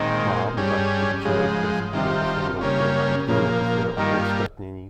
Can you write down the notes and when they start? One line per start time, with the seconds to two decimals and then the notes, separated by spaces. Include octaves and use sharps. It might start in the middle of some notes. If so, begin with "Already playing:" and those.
Already playing: A#2 D#3 G#3 C4
0.57 G2 G3 C#4 G#4
1.25 G#2 C#3 F3 G#3
1.93 C3 D#3 G3 C4 F4
2.61 C#3 G3 A#3 C#4
3.28 A#2 C#3 F3 A#3
3.96 G2 D#3 G3 A#3 F4